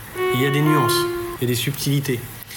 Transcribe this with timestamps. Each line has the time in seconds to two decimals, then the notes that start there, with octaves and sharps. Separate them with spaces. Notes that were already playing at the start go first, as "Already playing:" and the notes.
0.14 F#4
0.64 F4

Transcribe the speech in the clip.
Il y a des nuances, il y a des subtilités.